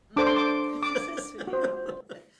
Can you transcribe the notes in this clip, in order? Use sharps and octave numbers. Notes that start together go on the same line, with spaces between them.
D4 A4 C5 D6
C6
D6
D6
F#4
C5